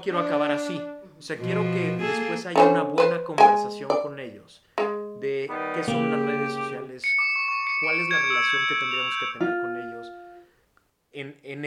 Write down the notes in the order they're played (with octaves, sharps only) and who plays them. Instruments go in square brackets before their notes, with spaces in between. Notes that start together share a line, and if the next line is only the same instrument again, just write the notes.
[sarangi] D4
[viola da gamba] B2 F3
A#3 G#4 A4
[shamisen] D3 C#4 C5
B4 C5
G#3 G#5
D5
G#3
[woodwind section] D#3 G3 B3
[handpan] C#3 [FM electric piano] A#3 [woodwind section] G4
[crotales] C#7
D6
C#6
C#6
C#7
D7
G#6
E6
G6
G#6
F7
G6
[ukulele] F4